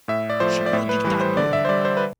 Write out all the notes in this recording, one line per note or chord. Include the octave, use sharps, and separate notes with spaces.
A2 E5
D5
F3 A3 C5
D5
A2 E5
B4
E3 G3 B4
C5
D3 D5
E5
C5
G3 D5
C5
B4